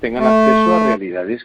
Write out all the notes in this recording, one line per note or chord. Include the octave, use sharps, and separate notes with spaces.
A3